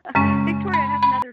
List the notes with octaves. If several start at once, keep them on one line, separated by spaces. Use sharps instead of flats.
F#2 C#3 G#3 C#4
B5
B5